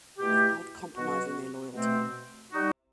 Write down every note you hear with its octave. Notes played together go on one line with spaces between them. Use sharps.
B2 A3 E4 G4
B2 F#3 B3 F#4
B2 A3 C4
G3 D#4 F#4